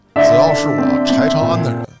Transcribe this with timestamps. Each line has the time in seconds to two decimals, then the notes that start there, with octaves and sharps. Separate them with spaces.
0.16 D3 D5 E5
0.47 D3
0.78 C4
1.10 C4
1.41 A#2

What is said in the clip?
只要是我柴长安的人